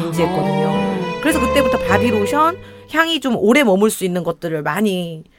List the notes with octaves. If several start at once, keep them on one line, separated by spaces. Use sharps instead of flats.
D#2 D#3 F#3 A3 D4 E4
A#4
D#2 C#3 E3 A3 B4
B4
D2 C#3 F#3 A3 D4 C5
G2 D#3 G#3 B4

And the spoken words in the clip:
인지했거든요. 어. 그래서 그때부터 바디로션 향이 좀 오래 머물 수 있는 것들을 많이